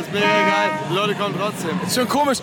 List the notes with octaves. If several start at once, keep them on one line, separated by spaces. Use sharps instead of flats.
D#4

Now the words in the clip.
Ist mega egal. Die Leute kommen trotzdem. Ist schon komisch.